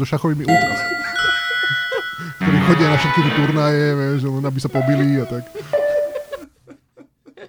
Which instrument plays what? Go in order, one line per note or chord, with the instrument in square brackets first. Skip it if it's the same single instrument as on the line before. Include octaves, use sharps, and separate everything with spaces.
[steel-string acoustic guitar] F5 [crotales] B6
[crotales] E6 F#6
[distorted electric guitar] F#2
C#3
F#3 C#4
B4
D#3 A3
[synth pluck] E5
D5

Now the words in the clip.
so šachovými ultras. ktorí chodia na všetky tie turnaje, vieš, len aby sa pobili a tak.